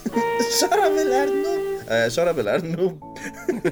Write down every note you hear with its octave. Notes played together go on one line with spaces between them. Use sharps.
A#4
G4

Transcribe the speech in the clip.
شرب الأرنوب. آه شرب الأرنوب.